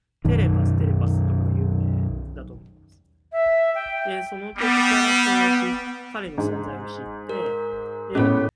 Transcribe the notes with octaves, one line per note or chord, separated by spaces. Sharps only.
B1 F#2 D#3
E5
G5
G3 B3
G#2
A#4
A2 G#3 B3 C#4 C#5